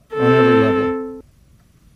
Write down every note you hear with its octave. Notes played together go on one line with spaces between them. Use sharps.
C4 A4